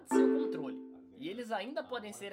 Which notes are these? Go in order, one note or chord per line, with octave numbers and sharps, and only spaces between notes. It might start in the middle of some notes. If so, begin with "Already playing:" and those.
C4 E4 G4 A4